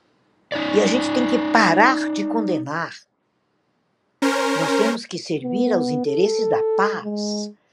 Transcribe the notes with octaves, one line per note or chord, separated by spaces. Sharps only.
D#4 C#5 D5
C#4 A#4 C5
B3
A4
G#3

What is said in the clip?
E a gente tem que parar de condenar. Nós temos que servir aos interesses da paz,